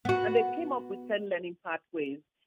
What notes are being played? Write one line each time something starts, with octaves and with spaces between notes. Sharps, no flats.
B3 F#4